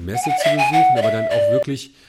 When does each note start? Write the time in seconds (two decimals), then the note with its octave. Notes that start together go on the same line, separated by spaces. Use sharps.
0.15 F#5
0.22 G#5
0.29 F#5
0.39 D5
0.44 E5
0.58 G#5
0.73 F#5
0.96 D5
1.02 E5
1.30 D5